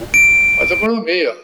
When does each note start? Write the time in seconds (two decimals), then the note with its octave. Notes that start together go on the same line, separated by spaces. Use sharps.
0.14 D7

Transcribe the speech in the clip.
né? faz agronomia.